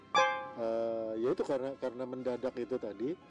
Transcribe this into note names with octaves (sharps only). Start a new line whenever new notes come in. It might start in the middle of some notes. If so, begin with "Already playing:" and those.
C5 G#5 D6